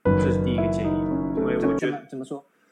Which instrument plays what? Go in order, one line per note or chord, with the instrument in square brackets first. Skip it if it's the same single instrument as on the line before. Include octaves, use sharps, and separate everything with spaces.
[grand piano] F#1 F#2 D#3 B4
B4
E4
D#4
C#4
A3
C#4